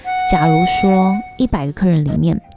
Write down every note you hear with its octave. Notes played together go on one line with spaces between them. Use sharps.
F#5